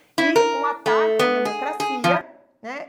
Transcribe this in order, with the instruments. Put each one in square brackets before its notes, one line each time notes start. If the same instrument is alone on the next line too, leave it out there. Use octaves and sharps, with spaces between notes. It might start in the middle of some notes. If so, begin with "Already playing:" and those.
[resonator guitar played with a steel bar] E4
A#4
A3
B3
G#4
G#4
F3